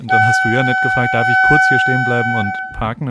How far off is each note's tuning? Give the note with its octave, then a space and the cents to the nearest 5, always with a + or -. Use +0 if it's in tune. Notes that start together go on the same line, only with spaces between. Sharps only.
F#5 +40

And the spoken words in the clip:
Und dann hast du ja nett gefragt, darf ich kurz hier stehen bleiben und parken?